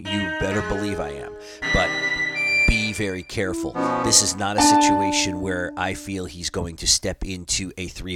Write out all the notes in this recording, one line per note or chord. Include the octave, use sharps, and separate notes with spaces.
D#4
G#3
B2 D#3 G3 B6
D7
E4
B2 F3 B3 C#4
D4 A5